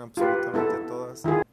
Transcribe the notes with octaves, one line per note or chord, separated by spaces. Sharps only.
F4 G4 B4
B3 E4 A4
D#3 E4 F4 G#4